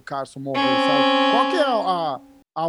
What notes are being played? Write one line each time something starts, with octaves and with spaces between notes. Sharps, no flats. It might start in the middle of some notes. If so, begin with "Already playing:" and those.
C4 C#4